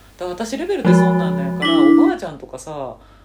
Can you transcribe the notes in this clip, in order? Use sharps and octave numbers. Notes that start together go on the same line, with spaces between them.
F3 G#3 F#4
D4 E4 B6